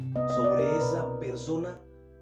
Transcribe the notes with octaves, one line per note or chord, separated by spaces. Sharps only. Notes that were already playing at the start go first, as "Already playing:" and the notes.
Already playing: C3
B3 D#5
D#5
B3
D5
D4 A#4
B2 B4
C4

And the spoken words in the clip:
sobre esa persona,